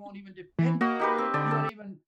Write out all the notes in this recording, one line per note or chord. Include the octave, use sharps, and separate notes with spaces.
E3
A#3 F#4 D#5
D#4 G4 B4
C4
D3 D5
A4